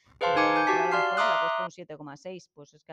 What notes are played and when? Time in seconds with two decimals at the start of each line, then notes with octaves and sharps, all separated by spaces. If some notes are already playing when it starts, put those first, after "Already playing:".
0.21 G#4 B4 C5 F5 A5 C6
0.36 D#4 G#5 D6 C#7
0.56 G#5 G6
0.67 F#4 G4 A5 B6
0.91 D5 F5 C6 F6 C7
1.17 E5 A#5 C6 D6 D#6 F#6